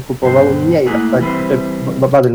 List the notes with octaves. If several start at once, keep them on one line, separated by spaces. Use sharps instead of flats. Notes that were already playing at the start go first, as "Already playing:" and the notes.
G2 B2 D3 F#3 C5 G5
A3 A#3 E4 G#4 A#4 F#5
E3 G3 C4 B4 C5 E5